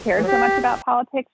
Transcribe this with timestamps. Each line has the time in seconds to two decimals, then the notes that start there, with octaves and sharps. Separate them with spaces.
0.17 E3
0.22 F#3
0.27 G4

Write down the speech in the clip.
cared so much about politics.